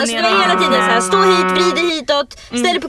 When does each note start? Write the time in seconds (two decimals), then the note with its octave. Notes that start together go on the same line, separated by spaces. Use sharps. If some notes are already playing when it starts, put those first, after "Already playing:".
0.23 A3
0.33 G3
0.42 F#3
1.10 F#3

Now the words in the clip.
Alltså, det var hela tiden så här, stå hit, vrid dig hitåt, ställ dig på